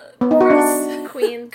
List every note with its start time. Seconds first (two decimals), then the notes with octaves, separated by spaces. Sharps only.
0.21 B3
0.31 D#4
0.41 F#4
0.50 D4